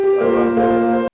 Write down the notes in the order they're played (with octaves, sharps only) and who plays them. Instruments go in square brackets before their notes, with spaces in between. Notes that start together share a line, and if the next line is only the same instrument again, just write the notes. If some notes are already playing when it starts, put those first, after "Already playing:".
Already playing: [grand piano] G4
[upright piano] A#3 F4 C5
A#3 F4 C5
C5